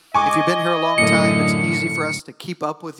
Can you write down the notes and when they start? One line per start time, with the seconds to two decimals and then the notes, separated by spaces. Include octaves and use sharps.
0.14 D#5 G#5 C#6 D6
0.98 F#2 A2 D3 C#7